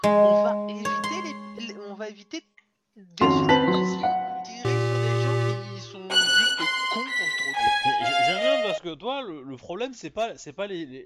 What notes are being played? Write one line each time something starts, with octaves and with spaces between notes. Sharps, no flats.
G#3
C#5
C6
G#1 F2 C#4 F#4 C6 F7
C4 B4 C5 A5 B6 F#7
F#3 C6
F#5
A#2 G4
F#6
C6
B6
G#5
F5
D#5